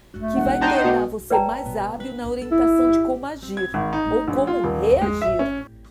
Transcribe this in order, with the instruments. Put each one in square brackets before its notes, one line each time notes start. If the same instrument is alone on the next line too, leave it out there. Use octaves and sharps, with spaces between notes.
[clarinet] A3
[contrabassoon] E1 [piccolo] F#5
[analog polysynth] D4 D#4 C5 [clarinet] G5
[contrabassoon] B2
[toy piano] B4 C#5 D5 G5 A5 A#5
[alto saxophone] E4
[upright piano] G#6
G#1
D#4
A#1
F4
D#1
G#3
E5
C#4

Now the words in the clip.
que vai tornar você mais hábil na orientação de como agir ou como reagir.